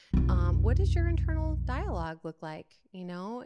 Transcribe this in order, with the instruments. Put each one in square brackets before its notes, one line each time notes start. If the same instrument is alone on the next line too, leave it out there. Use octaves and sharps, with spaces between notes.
[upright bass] B1 F2